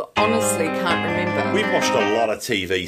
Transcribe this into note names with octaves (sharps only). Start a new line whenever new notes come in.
G#2 G#4 C5
G3
C4
G#2 G#4 C5
D4
G#2
D4
G3
C4
C4 D4
C4 D#4
G#2
D#4 G4